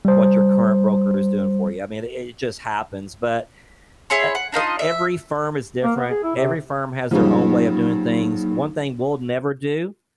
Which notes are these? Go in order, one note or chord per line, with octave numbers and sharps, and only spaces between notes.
G3 C5
E4 G#4 C#5 C6
F#5
D4 D#4 F4 D#5
E5
A#3
B3
G#4
E4
C3
G2 C#3 F3 F#3 A#3 D#4